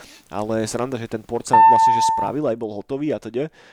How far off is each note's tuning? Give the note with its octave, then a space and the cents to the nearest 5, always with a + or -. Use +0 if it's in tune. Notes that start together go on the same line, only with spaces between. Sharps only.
A5 +30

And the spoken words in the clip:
ale sranda, že ten port sa vlastne že spravil, aj bol hotový a teda,